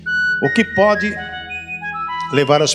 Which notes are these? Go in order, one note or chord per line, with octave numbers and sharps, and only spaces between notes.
F#6
A#6
A#6
G#6
F#5
F#5
D#7
G#5
E6
B5
F7
F#7